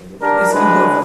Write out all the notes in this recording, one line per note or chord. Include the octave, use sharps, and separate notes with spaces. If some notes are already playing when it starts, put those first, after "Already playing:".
G3 D4 A#4
A1 D2 D3 G#3 D4 B4